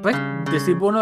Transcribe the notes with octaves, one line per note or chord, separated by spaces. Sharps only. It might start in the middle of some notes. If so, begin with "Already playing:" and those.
Already playing: G3
C#3
C#3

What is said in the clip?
pues, decir bueno